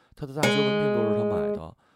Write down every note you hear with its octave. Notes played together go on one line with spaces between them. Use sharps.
G#3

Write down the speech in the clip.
他的大学文凭都是他买的，